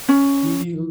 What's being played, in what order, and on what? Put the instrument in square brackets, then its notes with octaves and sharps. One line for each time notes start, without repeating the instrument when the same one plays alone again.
[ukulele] C#4